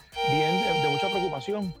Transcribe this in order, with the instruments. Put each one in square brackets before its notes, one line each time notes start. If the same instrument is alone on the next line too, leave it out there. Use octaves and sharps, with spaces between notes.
[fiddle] A#4 G5